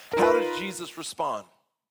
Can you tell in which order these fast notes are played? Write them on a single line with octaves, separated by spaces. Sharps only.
A#4 D#4 F4 B4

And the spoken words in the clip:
how does Jesus respond?